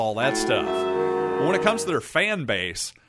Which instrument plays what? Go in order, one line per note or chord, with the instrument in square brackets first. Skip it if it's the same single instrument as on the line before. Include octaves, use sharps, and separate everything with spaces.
[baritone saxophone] A2 [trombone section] F3 G#3 F#4
[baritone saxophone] F#2 [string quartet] E5
[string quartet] D#3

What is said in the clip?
all that stuff. But when it comes to their fan base,